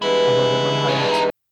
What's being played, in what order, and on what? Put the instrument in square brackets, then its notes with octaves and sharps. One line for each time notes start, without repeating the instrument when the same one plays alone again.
[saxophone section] G2 E3 G#3 B3 [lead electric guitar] E4
[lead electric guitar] C#4
D4
D#4